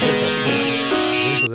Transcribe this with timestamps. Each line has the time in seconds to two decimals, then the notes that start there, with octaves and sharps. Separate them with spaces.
0.01 D#3 G#3 B3
0.24 D#3
0.46 B2 A#3 C#4
0.63 C#3
0.69 B2
0.90 A#2 D#4 F#4
1.13 B2